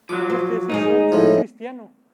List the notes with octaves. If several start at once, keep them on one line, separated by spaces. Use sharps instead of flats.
F3 F#3 D6
C5
D#2 G#2 D#4 G#4
A2 F3